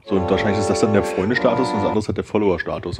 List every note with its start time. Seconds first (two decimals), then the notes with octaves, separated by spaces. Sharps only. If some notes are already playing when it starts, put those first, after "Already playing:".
0.07 G3 C4 F4 A4 C#5
1.33 F#3 B3 D4 F4 A#4